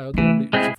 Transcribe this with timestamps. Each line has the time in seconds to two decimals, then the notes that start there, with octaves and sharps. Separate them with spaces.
0.14 G#3
0.18 E3 A3
0.53 G#3 C4 E4 G#4